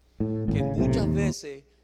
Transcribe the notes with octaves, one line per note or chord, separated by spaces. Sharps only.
A2
G#1 A2
C#3
B1 A2 C3
D#2